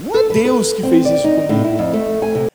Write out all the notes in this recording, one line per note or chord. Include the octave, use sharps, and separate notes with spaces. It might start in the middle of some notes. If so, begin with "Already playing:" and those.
A4
B4
B4
C4
D5
D#4
A2
E4
F2
A3
G#5
C3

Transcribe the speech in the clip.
Não é Deus que fez isso comigo.